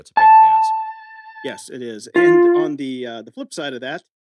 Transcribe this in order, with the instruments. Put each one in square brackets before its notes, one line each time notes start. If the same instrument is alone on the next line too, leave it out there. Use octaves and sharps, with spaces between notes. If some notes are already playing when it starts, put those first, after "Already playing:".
[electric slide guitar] A5
F4